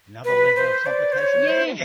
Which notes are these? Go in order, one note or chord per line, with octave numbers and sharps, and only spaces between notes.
B4
C5
D5
C5
C#5
C5